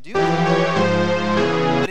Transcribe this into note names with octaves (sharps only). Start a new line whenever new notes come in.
F2 E3 G4
C#5
G#2 F3 C5
E2 C#3 E3 G#4